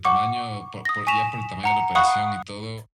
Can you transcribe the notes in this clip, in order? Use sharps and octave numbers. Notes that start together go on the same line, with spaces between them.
F#5 C#6 D6
D#6 A#6
G#5 C#6 B6 E7 F7
F#5 A#5 C#7
F5 F#5 B5 C#6 D#6 F#6